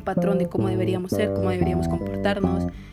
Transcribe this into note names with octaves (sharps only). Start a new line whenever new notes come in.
F3
A2
G2
E2
G2
F2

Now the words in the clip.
patrón de cómo deberíamos ser, cómo deberíamos comportarnos